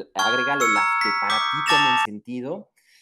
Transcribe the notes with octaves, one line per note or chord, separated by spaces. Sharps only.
C#6 F6 G#6
C#6 E6 C#7
A#5
B6
D6 D#6 G6 B6
A5 D6 A6 A#6 E7 F7